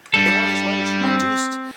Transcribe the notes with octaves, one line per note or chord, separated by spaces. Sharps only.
G2 G3 A4
C4